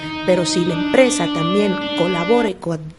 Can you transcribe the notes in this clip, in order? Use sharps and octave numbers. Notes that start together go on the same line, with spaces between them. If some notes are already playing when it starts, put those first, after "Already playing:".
Already playing: D#4
D4
D4